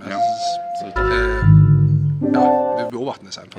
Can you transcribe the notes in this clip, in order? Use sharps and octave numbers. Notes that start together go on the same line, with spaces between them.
F5
G#1 F#4 B5 E6 F6 A6
G#2 D3 D#3
C4 D4 G4 D5
C5 D5 F#5 A5